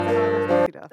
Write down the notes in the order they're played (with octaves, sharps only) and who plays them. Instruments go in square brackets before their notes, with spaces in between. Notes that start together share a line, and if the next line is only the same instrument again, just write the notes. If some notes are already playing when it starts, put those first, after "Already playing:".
Already playing: [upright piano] G2 F3 D4 F4
[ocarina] A#4
[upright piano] F3 D4 [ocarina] C5